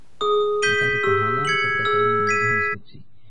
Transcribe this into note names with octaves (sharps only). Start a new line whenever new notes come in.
G#4 D#6
G6 B6 D#7 G7
G4 E6
G#6 C#7 F#7
G#4 E6
G#6 B6 D#7